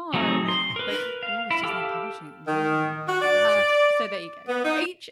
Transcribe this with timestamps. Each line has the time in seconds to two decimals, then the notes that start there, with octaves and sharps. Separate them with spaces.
0.14 F#3 A3 C4 D#4 G#4
0.48 C6
0.76 A#4 B4
1.23 F5
1.51 E4
1.63 G4 A4 F5 E6
2.47 D#3
3.07 F#4
3.22 D5
4.48 B3
4.64 D#4